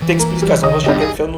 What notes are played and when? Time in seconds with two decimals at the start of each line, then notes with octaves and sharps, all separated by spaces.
0.02 E3
0.19 A#3
0.42 G3
0.63 D#3 C#5 D#5 D#6
0.84 G2 D3 B3 G4 D#5
0.99 G#4 G#5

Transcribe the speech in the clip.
ter que explicar, senão vou achar que ele enfiando